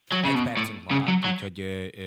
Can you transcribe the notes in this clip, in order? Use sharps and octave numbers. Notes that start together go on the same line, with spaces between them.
F#3
C#3
B2
A2
C#3
F#3
F#3